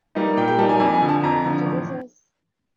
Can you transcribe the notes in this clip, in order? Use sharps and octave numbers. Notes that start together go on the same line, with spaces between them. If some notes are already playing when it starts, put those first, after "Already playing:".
G3 A#3 D#4
A#2 G5
G5
G3 A#3 D#4 A5
G#5
F2 G#5
G#5
D3 F3
A5
F2 A#5
D3 F3
A1